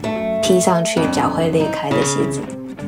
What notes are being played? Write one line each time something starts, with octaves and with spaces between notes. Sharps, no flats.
A3
F2
D#4
C#3